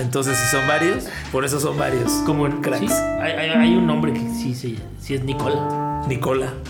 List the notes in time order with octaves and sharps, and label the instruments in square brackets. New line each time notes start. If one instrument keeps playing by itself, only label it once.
[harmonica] D#5 G5
[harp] E4
D4
D4
E5
A#3
[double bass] D3 [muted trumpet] A4